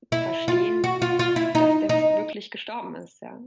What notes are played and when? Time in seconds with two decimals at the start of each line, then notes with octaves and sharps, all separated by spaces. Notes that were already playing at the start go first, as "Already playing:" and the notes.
0.12 E4
0.48 F4
0.84 F#4
1.02 F4
1.19 F4
1.36 E4
1.55 D#4
1.89 D#4